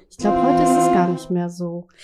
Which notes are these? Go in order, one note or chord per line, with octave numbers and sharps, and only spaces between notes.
E3 C4 F4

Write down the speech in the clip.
Ich glaube, heute ist es gar nicht mehr so